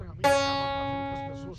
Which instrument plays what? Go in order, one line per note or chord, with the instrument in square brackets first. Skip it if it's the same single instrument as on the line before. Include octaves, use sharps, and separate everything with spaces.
[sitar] C#4